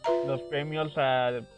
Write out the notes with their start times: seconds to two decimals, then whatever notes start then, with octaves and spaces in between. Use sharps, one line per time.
0.04 F4 B4 E5 A#5